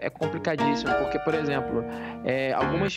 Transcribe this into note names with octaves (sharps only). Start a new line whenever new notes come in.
G2 G#4 A#4
A#3 D4 E4 A#5
E4 G#4 D5 F#5 F6
E2 A#3 A#4
D2 C#4 D4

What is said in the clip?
é complicadíssimo, porque, por exemplo, é, algumas